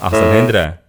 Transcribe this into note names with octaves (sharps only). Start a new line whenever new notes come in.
A2